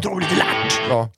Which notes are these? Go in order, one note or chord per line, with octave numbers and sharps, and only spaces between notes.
A2 G4
A2
A2